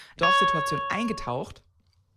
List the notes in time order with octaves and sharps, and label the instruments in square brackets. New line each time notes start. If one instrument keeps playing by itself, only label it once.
[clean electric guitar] C#5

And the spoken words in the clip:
Dorfsituation eingetaucht.